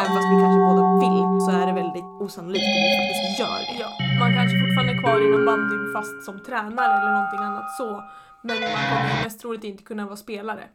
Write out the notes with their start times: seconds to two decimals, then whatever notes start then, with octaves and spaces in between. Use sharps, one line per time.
0.05 F#3 G4 F#5 A5 C#6
2.55 G#3 C#5 F#5 G5
3.16 F5 G#5
3.99 C3 F#3
5.06 C#4 G#4 C6 G6 D7
5.36 F6
6.78 G5 D#6 F6
7.38 D#6
8.49 B4
8.62 D#3 F5
8.76 C#3
8.88 C2
9.07 D2 D#3